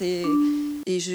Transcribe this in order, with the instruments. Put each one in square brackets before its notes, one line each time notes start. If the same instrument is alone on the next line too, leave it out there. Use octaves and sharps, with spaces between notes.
[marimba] D4